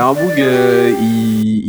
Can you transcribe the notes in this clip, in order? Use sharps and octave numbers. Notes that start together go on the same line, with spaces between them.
D5
D5
G#4
G4